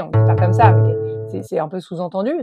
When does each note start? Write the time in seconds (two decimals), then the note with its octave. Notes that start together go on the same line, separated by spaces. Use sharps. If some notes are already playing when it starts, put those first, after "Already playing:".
0.13 A2
0.38 A2
0.62 A2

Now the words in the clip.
On dit pas comme ça, mais c'est un peu sous-entendu.